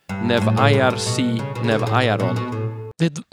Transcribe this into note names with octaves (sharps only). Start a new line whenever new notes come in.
G2
G2
A2
A2
G2
G2
B2
C#3
B2
C#3
D3
B2
A2
A2
B2
B2
A2